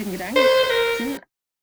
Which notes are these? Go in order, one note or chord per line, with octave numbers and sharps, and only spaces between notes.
C5
C5
A#4